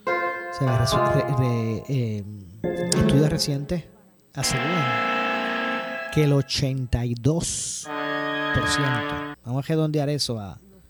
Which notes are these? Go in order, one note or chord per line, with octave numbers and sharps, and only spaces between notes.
F4 C5
C3 D5
G#3 F4
F3 G#4 C5 A5
D#3 F#3 G3 A3 G#4
A#3 C4 E5 G#5
D3 D#5 G#6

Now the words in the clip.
Eh, estudios recientes aseguran que el 82%, vamos a redondear eso a,